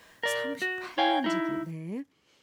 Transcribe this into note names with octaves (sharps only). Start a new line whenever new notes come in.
A#4 D5
F#4
C#5 F5 G5 G#5
D#4 E4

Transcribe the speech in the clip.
38년 지기. 네.